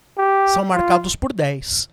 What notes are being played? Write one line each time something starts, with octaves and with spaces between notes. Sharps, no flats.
G4
F4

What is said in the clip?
são marcados por 10.